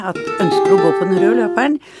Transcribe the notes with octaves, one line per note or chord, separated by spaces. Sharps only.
A#4
A4
G#4
G4
G4
A4
F4